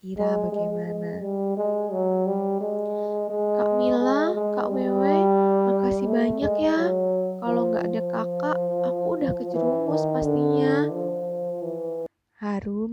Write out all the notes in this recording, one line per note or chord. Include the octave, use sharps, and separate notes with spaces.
G#3
G#3
G#3
G3
G#3
F#3
G3
G#3
G#3
G#3
G#3
G3
A3
G#3
F#3
F3
F3
E3
D#3
D3
F3
E3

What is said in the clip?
Ira bagaimana. Kak Mila, Kak Wewe, makasih banyak ya. Kalau nggak ada kakak, aku udah kejerumus pastinya. Haru